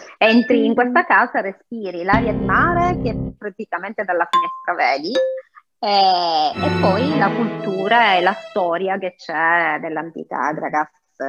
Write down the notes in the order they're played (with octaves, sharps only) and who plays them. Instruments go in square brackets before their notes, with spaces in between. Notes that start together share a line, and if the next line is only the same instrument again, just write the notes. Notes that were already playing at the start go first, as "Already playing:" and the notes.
[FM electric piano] A6
C#4
B3
[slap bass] E1 C2 C4
[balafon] C6
C5
[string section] G2 F3 B3 F#4 A4 E6
D#3 E3 G#3 A3 B3
E5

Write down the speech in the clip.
entri in questa casa, respiri l'aria di mare che praticamente dalla finestra vedi, eh, e poi la cultura e la storia che c'è dell'antica Adragas.